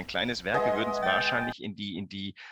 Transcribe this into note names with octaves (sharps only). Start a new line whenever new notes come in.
G#3 G#4 B4 D#5 E5 F#5
G5 A6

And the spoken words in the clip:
ein kleines Werk, wir würden es wahrscheinlich in die, in die